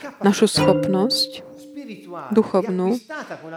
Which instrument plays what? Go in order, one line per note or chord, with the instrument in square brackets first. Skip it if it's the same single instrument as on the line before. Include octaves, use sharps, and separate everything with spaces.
[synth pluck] D#3 B4 F6 [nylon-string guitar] D4 C5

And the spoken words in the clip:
našu schopnosť duchovnú,